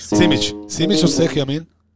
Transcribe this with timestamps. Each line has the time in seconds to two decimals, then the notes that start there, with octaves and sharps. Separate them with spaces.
0.12 G#2
0.81 D#3
0.93 D#3
1.04 C#3
1.16 C3